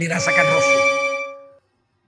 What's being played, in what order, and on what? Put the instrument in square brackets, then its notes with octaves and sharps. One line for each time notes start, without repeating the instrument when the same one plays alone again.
[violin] C#4 D6